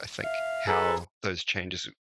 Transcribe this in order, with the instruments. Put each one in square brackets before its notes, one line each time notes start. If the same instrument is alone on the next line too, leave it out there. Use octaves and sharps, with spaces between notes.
[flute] E5 [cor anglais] F5
[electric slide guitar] G#4 [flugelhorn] A4 [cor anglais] B4 [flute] A#5